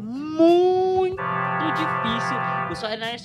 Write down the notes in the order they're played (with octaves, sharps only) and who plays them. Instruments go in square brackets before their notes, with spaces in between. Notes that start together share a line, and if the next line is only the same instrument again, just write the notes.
[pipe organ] C3 F3 G4 B4 C#5 A5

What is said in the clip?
muito difícil os 49ers